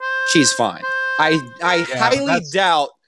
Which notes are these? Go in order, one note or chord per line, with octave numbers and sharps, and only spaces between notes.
C5
C5
A#4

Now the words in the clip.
she's fine. I I Yeah, highly that's- doubt